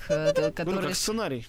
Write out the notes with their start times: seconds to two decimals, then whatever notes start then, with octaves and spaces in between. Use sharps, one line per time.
0.10 D5
0.25 D5
0.35 C5
0.42 D5